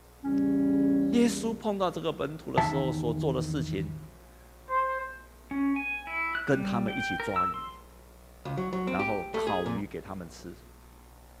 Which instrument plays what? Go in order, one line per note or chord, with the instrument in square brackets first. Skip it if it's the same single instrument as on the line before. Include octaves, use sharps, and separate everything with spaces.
[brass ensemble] E2 C#3 G3 [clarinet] C#4
[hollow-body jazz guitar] E2 D#3 E5 A5
[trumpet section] C5
[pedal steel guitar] C#4
G#5
E4
F#6
G3
G5
A#4
E6
C6
[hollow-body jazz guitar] C#2
F#3
F#3
C4
G4
A3
G#4
A#2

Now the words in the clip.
耶稣碰到这个门徒的时候所做的事情，跟他们一起抓鱼，然后烤鱼给他们吃，